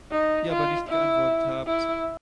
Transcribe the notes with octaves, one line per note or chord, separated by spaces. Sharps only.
D#4
F4
E4
E4